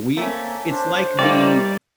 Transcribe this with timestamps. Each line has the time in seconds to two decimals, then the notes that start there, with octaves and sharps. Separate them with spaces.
0.17 A3 A#3 C4 C#4
0.70 D4 C5
1.19 A2 G3 A#3 D#4 G4 D5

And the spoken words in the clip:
We it's like the